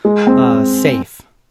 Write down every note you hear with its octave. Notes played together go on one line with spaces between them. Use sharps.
G#3
C4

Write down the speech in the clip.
uh, safe.